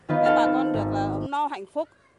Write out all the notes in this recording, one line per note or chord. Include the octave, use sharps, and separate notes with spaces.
D#3 B3 D#4 F4 B4 D#5
A4 A5 F6
C4
G#1